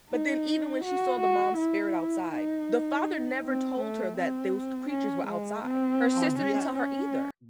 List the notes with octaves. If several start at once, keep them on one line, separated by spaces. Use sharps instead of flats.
D#4
F#4
F#4
E4
D#4
C4
A3
C4
C#4
G#3
C4
C#4
C#4